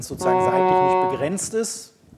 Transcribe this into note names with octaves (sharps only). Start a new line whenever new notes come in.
F#3
F#3